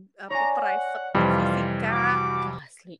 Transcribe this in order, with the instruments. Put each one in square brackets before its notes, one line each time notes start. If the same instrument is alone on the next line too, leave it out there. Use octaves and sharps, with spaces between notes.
[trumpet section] D4 A#5 [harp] C#5 D5 G#5
[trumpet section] F#5
[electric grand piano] F2 E3 G3 [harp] C3 [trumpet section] F4 F5
[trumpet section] F#4 D6 [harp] G4 F#6